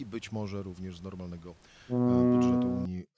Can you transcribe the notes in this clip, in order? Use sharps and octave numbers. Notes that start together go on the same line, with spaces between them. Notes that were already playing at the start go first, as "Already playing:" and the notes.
B2